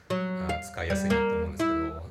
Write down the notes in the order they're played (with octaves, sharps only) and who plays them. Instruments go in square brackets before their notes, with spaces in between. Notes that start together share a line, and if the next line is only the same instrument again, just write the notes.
[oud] F#3
F5
G3
A#3
E4